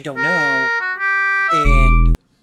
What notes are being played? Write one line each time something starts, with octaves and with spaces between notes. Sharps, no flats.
A#4
F#4
G4
E5
E1 D6